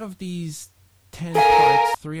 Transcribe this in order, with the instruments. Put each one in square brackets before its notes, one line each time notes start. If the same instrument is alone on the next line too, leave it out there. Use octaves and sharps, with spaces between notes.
[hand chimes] A4 F5 [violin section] A#4 [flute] G#5